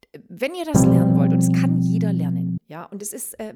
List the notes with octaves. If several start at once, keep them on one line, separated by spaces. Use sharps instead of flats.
B2 F3 G3 C4